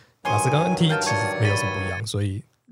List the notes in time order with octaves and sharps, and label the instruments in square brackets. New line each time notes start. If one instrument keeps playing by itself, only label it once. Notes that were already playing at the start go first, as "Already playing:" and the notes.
[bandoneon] G2 D#3 F#3 [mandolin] C#5 C6 D#6 [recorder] G#5
[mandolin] F4 G5 A5 [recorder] A#4
[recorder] D5 [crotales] C#6 G#6 C#7
[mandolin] B5 [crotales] A6 D#7 G7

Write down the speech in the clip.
雅思跟 NT 其实没有什么不一样，所以